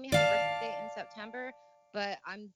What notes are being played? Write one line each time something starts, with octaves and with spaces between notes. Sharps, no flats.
D5 F5 A5